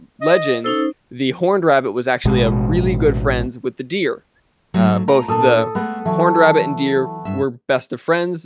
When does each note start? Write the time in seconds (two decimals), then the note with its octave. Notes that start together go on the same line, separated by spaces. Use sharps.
0.22 D#5
0.64 C#4 D#4 A4 C5
2.25 A1 B2 G#3
4.74 G#2 F#3 A3
5.08 F4 A#5
5.28 A#2 D4 A4 D#6
5.75 G#3 A3 B3
6.05 E3 F#3 A3
7.25 G2 E5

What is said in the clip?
legends the horned rabbit was actually a really good friends with the deer. Uh, both the horned rabbit and deer were best of friends.